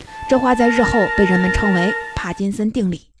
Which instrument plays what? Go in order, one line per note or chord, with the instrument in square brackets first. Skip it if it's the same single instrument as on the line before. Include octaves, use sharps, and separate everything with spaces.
[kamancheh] A5
[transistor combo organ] A#4